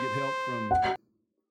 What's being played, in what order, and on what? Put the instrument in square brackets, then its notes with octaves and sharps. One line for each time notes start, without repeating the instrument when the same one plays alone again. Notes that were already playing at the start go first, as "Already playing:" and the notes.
Already playing: [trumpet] C5
[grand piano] F#5